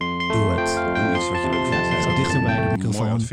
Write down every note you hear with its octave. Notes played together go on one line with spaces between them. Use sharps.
F2 C6
C6
A3
F3 G5
F5
F2
G5
F3 C6
A5
C3
C6
F2 A5
C6
G1
C6
C2 A5
G5
A3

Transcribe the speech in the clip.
Doe het. Doe iets wat je leuk Ja, vindt. ik ga dichter bij de microfoon.